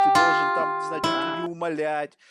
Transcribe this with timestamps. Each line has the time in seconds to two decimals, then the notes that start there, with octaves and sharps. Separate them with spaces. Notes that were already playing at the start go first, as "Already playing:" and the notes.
Already playing: G4
0.15 F4
1.04 E4